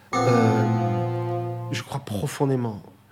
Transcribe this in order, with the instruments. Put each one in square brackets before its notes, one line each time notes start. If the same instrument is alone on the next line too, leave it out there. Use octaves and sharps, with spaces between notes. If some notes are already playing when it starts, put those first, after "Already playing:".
[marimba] A#2 [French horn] F3 [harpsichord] B3 C4